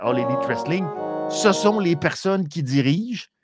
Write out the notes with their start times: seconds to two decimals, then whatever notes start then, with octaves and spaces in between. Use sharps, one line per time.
0.05 A#2 F#3 C#4 C#5
0.49 A#3 A#4
0.64 F#3 F#4
0.79 G#3 G#4
0.94 G#2 D#3 F#3 F#4
1.39 F#3 F#4
1.53 A#3 A#4
1.68 F#3 F#4
1.84 F#2 F#3